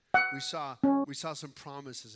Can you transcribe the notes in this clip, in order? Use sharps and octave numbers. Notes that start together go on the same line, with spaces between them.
F#5
C#4